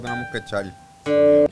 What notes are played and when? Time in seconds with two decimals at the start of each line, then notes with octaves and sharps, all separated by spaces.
0.07 G5
1.06 D3